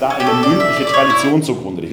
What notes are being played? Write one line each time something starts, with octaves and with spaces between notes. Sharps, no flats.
C#4
G4
A4
D5
E5
D5
D5
C#5
E4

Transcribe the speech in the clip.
da eine mündliche Tradition zugrunde liegt.